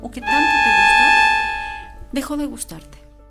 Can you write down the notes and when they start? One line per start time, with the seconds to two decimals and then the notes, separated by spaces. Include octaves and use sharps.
0.25 G#5 A5